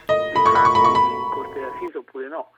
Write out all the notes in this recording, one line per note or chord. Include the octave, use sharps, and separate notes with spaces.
D#5
B5
C#6
B5
C#6
B5
C#6
B5